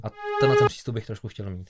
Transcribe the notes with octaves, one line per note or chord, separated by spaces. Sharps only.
G#4